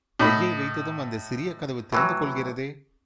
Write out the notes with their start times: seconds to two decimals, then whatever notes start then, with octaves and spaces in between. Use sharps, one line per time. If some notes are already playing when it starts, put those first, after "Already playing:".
0.19 A2 D#4 B5
1.92 A2 E3 F#3